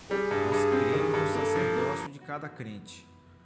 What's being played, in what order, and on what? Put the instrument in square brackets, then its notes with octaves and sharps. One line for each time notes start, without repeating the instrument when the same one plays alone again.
[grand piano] G3 [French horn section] G#4
[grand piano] G2
G2
C4
D#3
G2
[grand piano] A#3 [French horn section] A4
[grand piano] F3
A#3